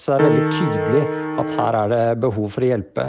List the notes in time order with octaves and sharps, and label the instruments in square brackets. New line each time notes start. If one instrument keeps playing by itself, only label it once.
[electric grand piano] D#3 A4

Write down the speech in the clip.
Så det er veldig tydelig at her er det behov for å hjelpe.